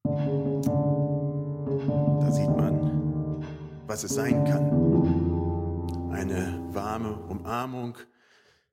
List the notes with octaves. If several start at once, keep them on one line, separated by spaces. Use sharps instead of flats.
D3
C#3
C#3
D3
C#3
D3
D3
D3
D#2 D#3
C#3
D3
E2 E3
E3
F2 F3